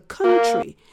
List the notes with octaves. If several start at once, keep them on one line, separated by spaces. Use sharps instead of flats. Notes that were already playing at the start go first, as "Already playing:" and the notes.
A#3